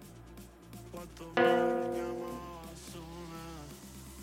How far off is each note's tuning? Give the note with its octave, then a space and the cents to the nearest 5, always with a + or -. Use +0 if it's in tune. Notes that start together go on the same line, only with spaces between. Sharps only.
F3 -5 B3 -35